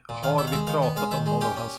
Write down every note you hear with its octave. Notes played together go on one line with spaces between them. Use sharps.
A#2
D#3 F5
D#3 E5
F5
G#3 E5
D#3 F5
B3
G#3 F5
D#3 E5
G#3
C#4 G4
C#4